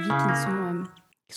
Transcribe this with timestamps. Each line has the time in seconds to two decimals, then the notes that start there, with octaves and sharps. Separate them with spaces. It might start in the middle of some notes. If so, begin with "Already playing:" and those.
Already playing: E4
0.10 C#3
0.29 A#3
0.46 F#3